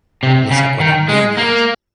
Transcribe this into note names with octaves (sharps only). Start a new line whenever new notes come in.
C3
C#3
D#3
G#3
A#3